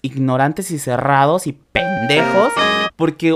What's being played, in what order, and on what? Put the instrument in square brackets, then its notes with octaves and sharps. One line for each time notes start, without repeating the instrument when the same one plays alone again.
[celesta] C#5 [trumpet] G5
[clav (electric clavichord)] C3 A#3 [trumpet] A#4
[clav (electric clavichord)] F#2 G#3 [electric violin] D#5 [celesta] D6 G#6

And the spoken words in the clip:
ignorantes y cerrados y pendejos. Porque,